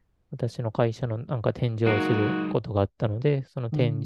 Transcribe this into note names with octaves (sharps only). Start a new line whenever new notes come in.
F#3 G#3 A#3 D#4 F#4